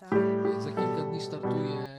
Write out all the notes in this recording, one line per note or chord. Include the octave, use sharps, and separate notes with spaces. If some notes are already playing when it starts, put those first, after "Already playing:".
A2 G3 G4
G4
B2 G3 A4
B2 G3